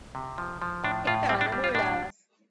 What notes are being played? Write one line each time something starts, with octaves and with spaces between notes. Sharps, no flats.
C3
F3
F3
A2 D4
A2 F4
G3 C4
D4
G3
F4
A2 D4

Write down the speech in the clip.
estaban amuebladas